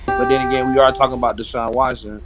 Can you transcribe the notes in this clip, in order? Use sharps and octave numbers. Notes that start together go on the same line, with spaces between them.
G4